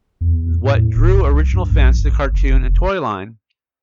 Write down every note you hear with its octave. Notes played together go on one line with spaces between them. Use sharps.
E2
A2
D1
C2
G2
A#1
G1
F#1
F1